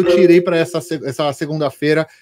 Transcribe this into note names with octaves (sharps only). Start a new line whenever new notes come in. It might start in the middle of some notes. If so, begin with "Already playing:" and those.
F4 F#4 C5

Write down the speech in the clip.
Eu tirei para essa, essa segunda-feira,